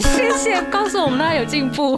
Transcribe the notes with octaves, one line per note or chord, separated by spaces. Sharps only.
C4 C#4 F4 A4 C#5
D#3 A3 D#4 F#4 A#4